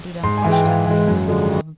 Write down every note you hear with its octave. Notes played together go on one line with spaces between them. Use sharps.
G#2 C6
G#5
E3 G#3
G5
G#2 F5
E3 G#3
F#2
D3 F3 G#3